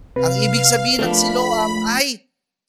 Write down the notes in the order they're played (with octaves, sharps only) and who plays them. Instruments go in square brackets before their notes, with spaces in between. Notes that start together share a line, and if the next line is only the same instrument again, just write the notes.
[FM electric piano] C3 [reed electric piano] B4 [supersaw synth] F5
[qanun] F3 D4 A#4 [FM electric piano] A3 [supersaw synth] B5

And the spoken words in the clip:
Ang ibig sabihin ng Siloam ay